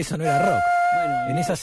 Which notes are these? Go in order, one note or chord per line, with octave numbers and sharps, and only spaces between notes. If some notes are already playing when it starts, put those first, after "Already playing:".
F5